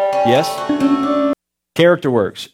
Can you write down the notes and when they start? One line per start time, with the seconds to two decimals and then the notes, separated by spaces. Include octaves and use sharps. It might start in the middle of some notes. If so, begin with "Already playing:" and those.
Already playing: G3
0.13 C#4
0.35 A3
0.58 F#4
0.69 D4
0.80 A3 C#4
1.03 D4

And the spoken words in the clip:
Yes? Character works?